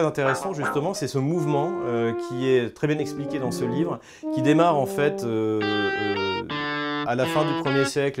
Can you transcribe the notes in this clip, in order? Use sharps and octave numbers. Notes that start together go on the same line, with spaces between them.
F3 C4 D4 D#4 A4
C#3
C#2 G#2 G#3 A#3 C4
D#5
F4
D3
G4
C#4
D5
F3
A4
F3
D#4
G3
G4
A#4
D3
E3
C#4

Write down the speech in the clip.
intéressant, justement, c'est ce mouvement qui est très bien expliqué dans ce livre, qui démarre en fait à la fin du 1er siècle